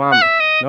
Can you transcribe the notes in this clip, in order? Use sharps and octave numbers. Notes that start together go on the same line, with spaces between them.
F#5
E5
D#5